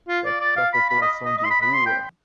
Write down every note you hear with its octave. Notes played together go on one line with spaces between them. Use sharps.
F4
D5
D5
F5
B5
B5
D#5
D#5
D#5
C6
B5
B5
C6
G5